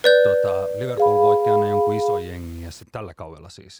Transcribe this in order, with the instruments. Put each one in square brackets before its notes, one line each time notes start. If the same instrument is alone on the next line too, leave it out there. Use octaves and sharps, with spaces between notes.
[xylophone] B4 D5 G6
[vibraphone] G#4 F5 B5